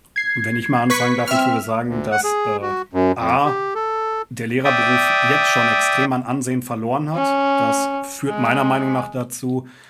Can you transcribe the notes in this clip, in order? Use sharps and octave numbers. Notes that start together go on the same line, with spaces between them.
G#6 C7
B4 C#6 B6
C4 E5 F6
D2
F#5
G#4
F#4
F#2
F2
G4
A4
D5 E5 G5 D#6
C#4
G#3